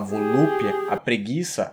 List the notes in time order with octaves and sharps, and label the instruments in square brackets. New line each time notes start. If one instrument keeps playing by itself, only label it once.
[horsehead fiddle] G4 G#4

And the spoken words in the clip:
volúpia, a preguiça,